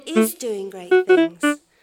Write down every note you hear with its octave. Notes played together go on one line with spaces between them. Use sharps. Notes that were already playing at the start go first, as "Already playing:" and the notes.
A3
F#4
F#4
E4
D4